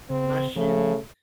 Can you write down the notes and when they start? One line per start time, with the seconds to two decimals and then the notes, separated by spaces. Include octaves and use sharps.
0.10 C#3 C4
0.56 C#3 F3 A3